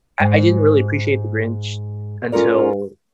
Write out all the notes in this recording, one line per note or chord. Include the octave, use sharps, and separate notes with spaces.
G#2
C#4 F4 A4 A#4 D5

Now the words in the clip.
I, I didn't really appreciate The Grinch until